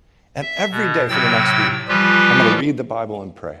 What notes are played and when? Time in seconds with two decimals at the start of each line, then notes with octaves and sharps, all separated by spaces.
0.41 E5
0.71 B2
1.09 A2 C3 F#3 G5 E6 A6
1.88 E3 F3 G3 F4 G4 B4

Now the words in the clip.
And every day for the next week, I'm going to read the Bible and pray.